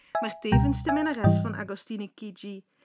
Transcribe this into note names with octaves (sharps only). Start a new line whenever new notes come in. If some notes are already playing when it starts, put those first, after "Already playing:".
E5 G#5
C#2 B2 G3 G5 A#5
E5 G#5
G#2 E3 G3 D#5 G5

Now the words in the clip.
maar tevens de minnares van Agostino Chigi